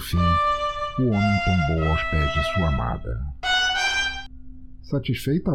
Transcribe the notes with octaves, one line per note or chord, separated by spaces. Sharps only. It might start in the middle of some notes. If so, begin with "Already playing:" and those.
D5
F5
E5
F#5
G5